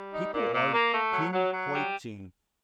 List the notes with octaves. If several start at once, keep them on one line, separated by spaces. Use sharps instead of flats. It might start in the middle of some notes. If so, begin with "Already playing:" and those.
Already playing: G3
D#4
A#2
A#2
A#3
A3
F#3
F#3
F#3
G3